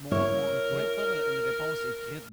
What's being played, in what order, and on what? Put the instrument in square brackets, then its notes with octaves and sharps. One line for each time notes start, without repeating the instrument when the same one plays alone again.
[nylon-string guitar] E4 C#5 [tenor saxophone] A#4